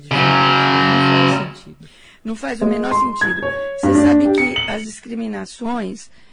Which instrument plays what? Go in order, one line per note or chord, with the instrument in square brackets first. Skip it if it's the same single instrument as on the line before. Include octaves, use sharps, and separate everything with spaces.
[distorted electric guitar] C#3 F#3
[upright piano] G#3
C6
G#6
C#5
G2
D4
G4
C#7
F#7